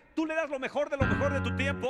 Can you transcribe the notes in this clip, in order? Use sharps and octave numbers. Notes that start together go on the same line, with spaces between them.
F#2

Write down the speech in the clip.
Tú le das lo mejor de lo mejor de tu tiempo,